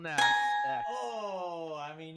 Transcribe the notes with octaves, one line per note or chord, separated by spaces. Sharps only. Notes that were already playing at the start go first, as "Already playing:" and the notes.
G#5 A#5